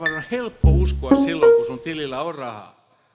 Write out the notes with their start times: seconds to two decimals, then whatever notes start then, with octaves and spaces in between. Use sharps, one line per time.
0.06 A6
0.64 C#2
1.11 C#4
1.43 A#4